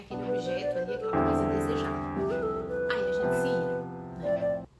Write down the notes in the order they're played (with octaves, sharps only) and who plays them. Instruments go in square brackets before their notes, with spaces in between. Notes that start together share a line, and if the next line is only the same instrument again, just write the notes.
[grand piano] B2 B3 D4
[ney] B4
C5
D5
C5
B4
A4
[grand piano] E2 D3 G3 C4 E4
[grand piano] C2 C3 F3 [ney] G4
[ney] B4
A4
B4
[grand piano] C3 F3 B3
[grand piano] A2 F3 C4 E4 [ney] D5
[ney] D5